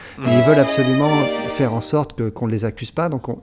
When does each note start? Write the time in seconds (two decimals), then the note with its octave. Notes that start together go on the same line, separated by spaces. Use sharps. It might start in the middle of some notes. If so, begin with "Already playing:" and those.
0.23 C#4 E4 G#4 E5
0.65 D#5
1.05 A#3 D#4 G4 D5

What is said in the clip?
mais mhm. ils veulent absolument faire en sorte qu'on ne les accuse pas, donc